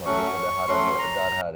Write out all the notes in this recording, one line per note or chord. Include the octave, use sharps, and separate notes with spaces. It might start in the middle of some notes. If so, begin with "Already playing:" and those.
F#3 A3 C#4 F#4 C#6
F#3 A3 C#4 F#4 C6
A#5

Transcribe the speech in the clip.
Norge, for det her er det, der, er